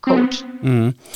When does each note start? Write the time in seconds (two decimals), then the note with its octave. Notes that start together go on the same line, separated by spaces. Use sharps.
0.07 C4
0.16 B3